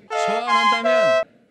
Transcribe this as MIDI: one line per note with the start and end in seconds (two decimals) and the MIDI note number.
0.11 0.39 69
0.11 0.39 75
0.11 0.39 77
0.48 0.78 80
0.48 0.78 84
0.84 1.20 72
0.84 1.20 76